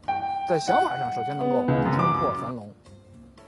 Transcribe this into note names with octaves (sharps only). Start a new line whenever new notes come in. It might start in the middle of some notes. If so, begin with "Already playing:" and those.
G5
F#5
B3
C#2
F#2
D6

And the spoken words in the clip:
在想法上首先能够冲破樊笼。